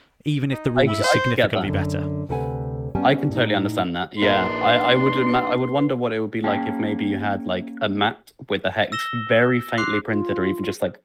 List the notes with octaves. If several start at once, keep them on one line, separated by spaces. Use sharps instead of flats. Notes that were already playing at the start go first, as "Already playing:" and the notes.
D#4
E4
C5
F#2 D3
D2 C3 A4 B4 F#5 G#5
G3 B3 C#4 G#5 A5
A2 D#4
A#1 D4 D#4 A#4 B4 C6 F7
A#3 C#4 G#4 G5 A5
E6 A#6 E7 G7
C6 D6 F#6 C7 F7
F4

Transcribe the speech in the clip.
even if the rules g- are significantly better I can totally understand that. Yeah, I, I would ima- I would wonder what it would be like if maybe you had like a map with the hex very faintly printed, or even just like